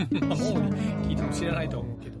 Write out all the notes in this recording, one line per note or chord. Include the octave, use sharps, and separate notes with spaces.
D4
G#1 C#4
B3
G2 D3 A#3
G#3
A3
G#1 G#3
G2 D3
C2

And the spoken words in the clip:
まあ、もうに聞いても知らないとは思うけど。